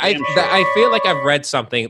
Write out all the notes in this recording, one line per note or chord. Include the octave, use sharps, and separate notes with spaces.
C#5 D5 B5 C#6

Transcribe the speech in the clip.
I, sure. I feel like I've read something.